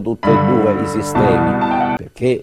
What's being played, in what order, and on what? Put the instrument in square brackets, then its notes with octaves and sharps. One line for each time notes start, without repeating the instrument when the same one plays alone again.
[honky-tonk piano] G2 D3 B5
C2 B2 A5
A5
G5
F#5